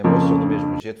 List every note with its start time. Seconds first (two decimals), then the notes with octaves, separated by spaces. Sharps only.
0.04 F2 C#3 F3 A#3 F4
0.22 C#4
0.41 D4
0.59 D4